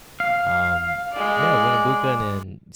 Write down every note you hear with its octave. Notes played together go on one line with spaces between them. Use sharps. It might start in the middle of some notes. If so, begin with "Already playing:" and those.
F5
G#3 D5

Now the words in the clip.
Um, yeah, buka, and then